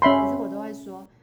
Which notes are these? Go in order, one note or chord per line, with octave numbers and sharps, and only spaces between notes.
C#4 E5 B5 C6